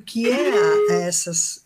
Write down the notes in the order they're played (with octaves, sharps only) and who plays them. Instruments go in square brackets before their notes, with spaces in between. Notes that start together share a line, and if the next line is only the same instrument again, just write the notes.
[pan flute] A4
B3
F4
F#4
G#4